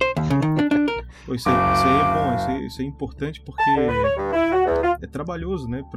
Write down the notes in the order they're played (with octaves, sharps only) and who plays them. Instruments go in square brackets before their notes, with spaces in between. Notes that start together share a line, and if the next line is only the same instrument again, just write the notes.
[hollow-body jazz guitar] C5
D#2
C#3
D#3
D4
D4
A#4
[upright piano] F#1 [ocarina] F5 [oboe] D6
[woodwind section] A5
D3
B4
C#5
G2
E4
F#4
E2
F4